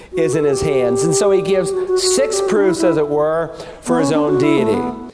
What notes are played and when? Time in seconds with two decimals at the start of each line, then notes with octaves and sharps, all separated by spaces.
0.13 F#4
0.33 A4
0.53 G4
1.73 F#4
1.88 F#4
2.02 F#4
2.18 A4
2.33 G4
2.47 F#4
2.57 D4
2.64 E4
2.78 E4
3.87 B3
3.99 C#4
4.13 D4
4.28 F#4
4.43 E4
4.58 A3
4.74 B3